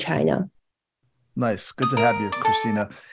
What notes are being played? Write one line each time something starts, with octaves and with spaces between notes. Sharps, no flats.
D#6
A#4
D5
A4